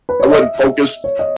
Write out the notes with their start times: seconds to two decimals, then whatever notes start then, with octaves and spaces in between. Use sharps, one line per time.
0.09 B4
0.20 C#5
0.31 D#5
0.42 E5
1.04 C#5
1.19 D#5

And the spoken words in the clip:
I wasn't focused